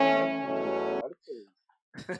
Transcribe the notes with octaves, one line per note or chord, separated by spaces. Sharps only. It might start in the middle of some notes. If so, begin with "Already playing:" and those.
Already playing: E3 A3 C#4 E4
E2 B2 F#3 A3 C#4